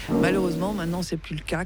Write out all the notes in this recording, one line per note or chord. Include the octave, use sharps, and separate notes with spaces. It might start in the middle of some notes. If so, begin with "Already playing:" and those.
D3 F#3 A#3 C#4 D#4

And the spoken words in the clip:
Malheureusement, maintenant, c'est plus le cas.